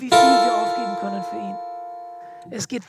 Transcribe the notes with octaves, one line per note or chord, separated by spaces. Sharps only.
E4 F4 A4 A#4